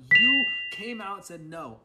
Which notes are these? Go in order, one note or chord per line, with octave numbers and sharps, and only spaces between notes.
B6 F7